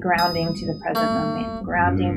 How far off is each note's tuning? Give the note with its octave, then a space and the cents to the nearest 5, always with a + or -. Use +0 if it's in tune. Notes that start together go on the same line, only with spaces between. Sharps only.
D#6 +15
A3 +40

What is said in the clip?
grounding to the present moment, grounding